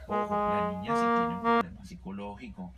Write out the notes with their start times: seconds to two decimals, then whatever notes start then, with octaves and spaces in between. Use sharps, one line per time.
0.10 G#3
0.30 G#3
0.88 A#3
1.44 A#3